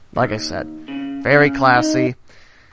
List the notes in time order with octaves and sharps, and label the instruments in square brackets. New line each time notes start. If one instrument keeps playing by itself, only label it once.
[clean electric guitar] D#2
C#3
C#3
D#4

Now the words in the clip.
Like I said, very classy.